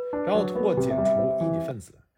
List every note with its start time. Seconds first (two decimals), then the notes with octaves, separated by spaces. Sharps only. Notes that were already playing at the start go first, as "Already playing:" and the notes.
Already playing: B4
0.13 D4
0.35 F#3
0.55 B3
0.77 C3 G4
0.91 E5
0.98 G3
1.05 E5
1.19 C4
1.41 E3